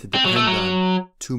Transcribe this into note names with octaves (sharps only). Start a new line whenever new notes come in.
C4
F#3
A3
F#3